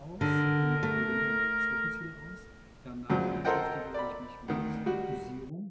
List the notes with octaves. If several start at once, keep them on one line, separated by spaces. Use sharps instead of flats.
D3 A#4
A3
F#2 A#2 C#3 F3 F#3
A4 A#4 C5 D#5 F#5 G5
D5 B5
D2 D#3
G3 F#4